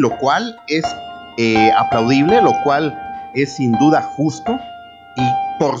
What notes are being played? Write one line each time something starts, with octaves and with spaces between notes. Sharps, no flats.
F5
F5
G5
F5
G5
G5
F5
G5